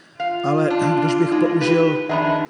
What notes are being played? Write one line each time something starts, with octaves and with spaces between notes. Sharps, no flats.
F4 F5
D4
G#3 D#4
G4 B4
F2 D#3 D4 G#4 E5 A#5 B5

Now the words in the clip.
Ale když bych použil